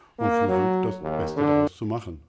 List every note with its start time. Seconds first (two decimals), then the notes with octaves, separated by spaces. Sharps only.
0.19 A#3
0.48 F#3
1.01 D#2
1.36 D3